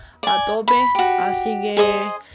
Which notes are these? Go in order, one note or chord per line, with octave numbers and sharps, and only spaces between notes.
D5 G#5
B5
F#4 G4
G#4 C5 D#5 D#6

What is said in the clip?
a tope. Así que